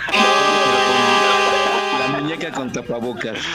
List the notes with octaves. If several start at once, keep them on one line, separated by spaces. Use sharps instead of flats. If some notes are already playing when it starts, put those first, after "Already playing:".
G#3 G4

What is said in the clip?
Oye, pero con la muñeca con tapabocas.